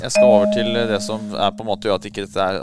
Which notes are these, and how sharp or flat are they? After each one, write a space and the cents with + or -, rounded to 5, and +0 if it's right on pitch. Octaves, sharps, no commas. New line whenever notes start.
G#3 +5 D#5 +0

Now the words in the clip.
Jeg skal over til det som er på en måte gjør at ikke dette er,